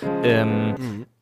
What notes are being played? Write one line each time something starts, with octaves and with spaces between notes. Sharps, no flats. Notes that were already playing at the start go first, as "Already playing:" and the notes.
C#3 F3 G#3
B3